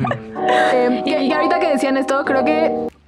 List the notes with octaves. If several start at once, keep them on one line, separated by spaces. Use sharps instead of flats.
A2
D#3 F#3 D4 F#4
C4 D#4
G2 D#3 A#3 F#5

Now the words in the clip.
Eh, que, y ahorita que decían esto, creo que,